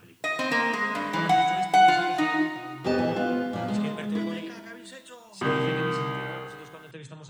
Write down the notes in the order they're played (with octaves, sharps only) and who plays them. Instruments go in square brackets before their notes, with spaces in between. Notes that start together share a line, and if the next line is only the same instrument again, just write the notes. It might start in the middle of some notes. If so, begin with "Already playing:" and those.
[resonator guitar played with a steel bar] D#5
C4
A#3
G#3
G2
E3
F#5
F#5
F4
D#4
[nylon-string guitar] F2 B3 G4 D#5 A5
A#2 E3
B3 F4
A#2 F3
G#3
E4
[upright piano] C2 D#3